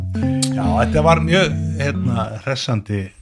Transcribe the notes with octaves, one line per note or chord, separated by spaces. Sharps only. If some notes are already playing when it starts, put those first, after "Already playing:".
Already playing: F#2
A3
C#3 C4
E2 A3
D#3
F#2
F#3